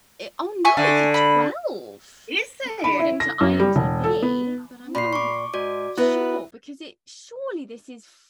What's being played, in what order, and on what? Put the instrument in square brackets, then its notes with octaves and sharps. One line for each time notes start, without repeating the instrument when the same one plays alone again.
[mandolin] E5 G#5 C#6
[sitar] D3
[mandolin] B5
[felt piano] B5
E4
A#6
F#2
G3
E1
A4
B3
[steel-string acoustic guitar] A#2 [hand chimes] B5 C7
[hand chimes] C#6 D6
[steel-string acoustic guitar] G#2 [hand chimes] F#4 D5 D6
[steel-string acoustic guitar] B3 F#4 B4 [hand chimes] E4 E5